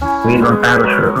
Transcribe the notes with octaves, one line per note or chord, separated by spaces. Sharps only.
C#4 E4
G#3
B3 G#4
B4
F#3 G#3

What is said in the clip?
ja. Van, páros